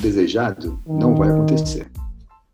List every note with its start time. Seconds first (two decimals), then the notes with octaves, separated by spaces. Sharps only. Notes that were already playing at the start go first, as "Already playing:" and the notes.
0.88 D#3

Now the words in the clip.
desejado não vai acontecer.